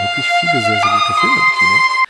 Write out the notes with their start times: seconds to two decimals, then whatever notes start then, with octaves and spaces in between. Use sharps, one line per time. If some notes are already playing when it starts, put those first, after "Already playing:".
Already playing: F5
0.83 D#6
1.19 C6
1.56 C6